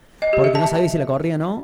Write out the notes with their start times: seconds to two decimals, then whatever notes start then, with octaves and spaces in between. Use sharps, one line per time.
0.22 D#5
0.33 G4
0.44 E5
0.55 A5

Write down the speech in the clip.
porque no sabía si la corría o no.